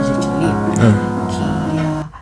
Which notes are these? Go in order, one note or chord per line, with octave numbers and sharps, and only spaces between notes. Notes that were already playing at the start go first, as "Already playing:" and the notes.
Already playing: B2 G#3 C#4
F3
G#2
F3
B3
F#2
G#1
D#4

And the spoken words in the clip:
gente ali Ah. que ah,